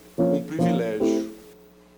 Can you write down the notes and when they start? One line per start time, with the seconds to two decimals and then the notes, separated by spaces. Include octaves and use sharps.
0.18 F3 A#3 C#4 F4
0.59 F3 A#3 C#4 F4
1.00 A3 C4 E4 G4